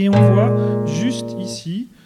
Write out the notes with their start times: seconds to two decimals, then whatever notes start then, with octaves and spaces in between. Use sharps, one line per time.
0.13 A#2 G#3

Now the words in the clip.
Et on voit juste ici